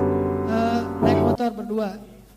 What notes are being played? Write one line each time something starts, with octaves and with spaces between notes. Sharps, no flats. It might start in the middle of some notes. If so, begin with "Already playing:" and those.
Already playing: F#2 D3 G3 B3
F#2 D3 G3 C#4 E4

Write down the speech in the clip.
uh, naik motor berdua.